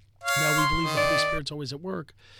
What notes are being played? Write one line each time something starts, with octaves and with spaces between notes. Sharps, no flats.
C#5 F5
C6
D#3
D5